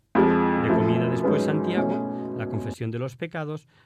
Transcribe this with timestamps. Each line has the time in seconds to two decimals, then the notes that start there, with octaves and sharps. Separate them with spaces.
0.15 F2 F3 G#3
0.69 F#2 F3 A3
1.23 G#2 F#3 C#4 G#4 B4
1.77 B2 A3 C#4